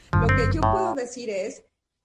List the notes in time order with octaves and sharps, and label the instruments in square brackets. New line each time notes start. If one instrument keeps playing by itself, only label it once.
[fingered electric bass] G1 F#2 D3 [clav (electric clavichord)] F3
[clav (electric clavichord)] C4
A2